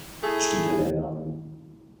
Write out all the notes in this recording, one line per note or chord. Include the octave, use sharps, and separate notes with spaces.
A3 E4 G#4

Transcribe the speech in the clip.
bestimmter Länder.